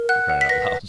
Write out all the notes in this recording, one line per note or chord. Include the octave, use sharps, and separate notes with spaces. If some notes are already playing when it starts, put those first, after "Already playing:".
Already playing: A#4
F#5 F#6
F#5
B6
B4 A#6